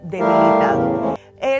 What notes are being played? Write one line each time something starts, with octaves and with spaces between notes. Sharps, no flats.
G3 A3 E4 G4 A#4 F5
E2 A2 C#3
E3 G#3 A3 C4 C#4 E4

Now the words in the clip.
debilitado.